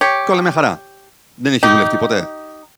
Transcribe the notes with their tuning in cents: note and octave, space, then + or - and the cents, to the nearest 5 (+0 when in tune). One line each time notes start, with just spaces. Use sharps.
G4 +0 C#5 +0
D#4 +0 G4 -25